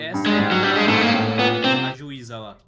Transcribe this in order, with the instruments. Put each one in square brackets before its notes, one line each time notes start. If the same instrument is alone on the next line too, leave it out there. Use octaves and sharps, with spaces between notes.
[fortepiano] G2
[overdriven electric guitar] G#3
[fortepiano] G#2
[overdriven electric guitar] F#3
[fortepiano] G2 [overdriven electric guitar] G3
[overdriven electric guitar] G#3
[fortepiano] G#2 [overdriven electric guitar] A3
[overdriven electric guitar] A#3
[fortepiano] A2
[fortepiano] A#2 [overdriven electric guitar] B3
[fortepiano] C3 [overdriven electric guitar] C4